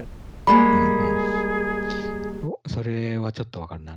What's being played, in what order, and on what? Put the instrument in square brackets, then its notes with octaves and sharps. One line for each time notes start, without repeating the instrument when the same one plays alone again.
[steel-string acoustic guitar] G3 G#3 A#3 [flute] G#4 [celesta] B5